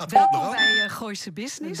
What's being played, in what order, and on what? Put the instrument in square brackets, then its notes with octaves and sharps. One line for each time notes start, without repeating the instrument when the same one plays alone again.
[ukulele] G5
[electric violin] A6